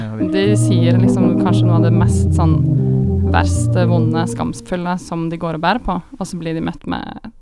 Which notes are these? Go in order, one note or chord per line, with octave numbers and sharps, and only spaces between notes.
D#4
A#2
B3
G3
D#4
A#2
G3
F2
D#3
C3
G3
F2
D4
A#2
A#3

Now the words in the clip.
Ja, de sier liksom kanskje noe av det mest sånn verste, vonde, skamsfulle som de går og bærer på, og så blir de møtt med